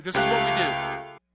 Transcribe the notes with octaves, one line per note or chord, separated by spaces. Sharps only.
C#2 A3 G4 F5 F#6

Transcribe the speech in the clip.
This is what we do.